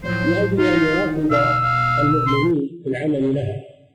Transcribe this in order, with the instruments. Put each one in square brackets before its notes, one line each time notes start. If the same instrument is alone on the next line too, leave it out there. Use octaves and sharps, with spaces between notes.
[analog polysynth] A2 F3 F#3 [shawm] C5
[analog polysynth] D#4 [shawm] F4
[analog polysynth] B2 [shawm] F5 [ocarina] E6
[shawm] F5
C6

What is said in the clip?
لأجل أن يرغب المؤمنين في العمل لها